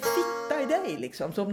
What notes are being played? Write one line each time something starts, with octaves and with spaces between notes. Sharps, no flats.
A#3 C#4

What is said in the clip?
fitta i dig liksom, som